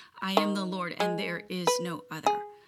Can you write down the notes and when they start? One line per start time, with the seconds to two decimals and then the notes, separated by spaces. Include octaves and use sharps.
0.37 D#3
1.00 G#3
1.67 B4
2.26 G#4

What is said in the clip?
I am the Lord and there is no other.